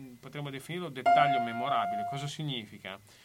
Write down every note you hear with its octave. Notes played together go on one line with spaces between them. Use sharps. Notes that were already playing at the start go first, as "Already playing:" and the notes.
F5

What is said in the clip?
potremmo definirlo, dettaglio memorabile. Cosa significa?